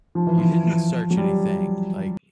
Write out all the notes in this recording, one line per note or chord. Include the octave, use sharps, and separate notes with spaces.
F3
E3
F3
F#3
G3